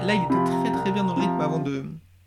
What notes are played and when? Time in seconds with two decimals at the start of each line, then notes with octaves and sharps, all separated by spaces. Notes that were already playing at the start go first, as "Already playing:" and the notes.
Already playing: C2
0.08 A#5
0.30 C3 F3 B5
0.51 A#5
0.73 C2
1.16 C3 F3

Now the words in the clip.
Là, il était très très bien dans le rythme avant de